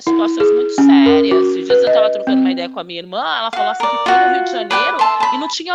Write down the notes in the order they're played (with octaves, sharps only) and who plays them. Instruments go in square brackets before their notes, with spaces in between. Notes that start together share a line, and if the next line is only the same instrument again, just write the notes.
[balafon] E4
G#4
C#4
A#4
F#4
B4
D#5
C4
[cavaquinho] F#4 F5
A#4 D5
F4 F#4
B4 D5 G5 B5
E5 A5 C6
A5 B5